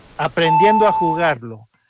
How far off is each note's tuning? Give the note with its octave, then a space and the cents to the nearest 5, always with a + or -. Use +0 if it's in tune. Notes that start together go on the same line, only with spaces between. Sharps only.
A5 +0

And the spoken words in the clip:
aprendiendo a jugarlo,